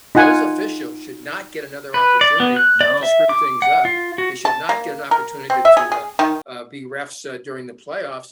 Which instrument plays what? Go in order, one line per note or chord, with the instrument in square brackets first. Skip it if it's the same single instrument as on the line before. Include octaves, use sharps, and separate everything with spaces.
[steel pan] D#4 F4 F#5 G#5
[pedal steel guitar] B4
D5
B3
F#6
D5
E5
D6
F#5
F4
F#4
[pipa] A5
A#3
A#4
C4
E5
G#4
G#4
D#3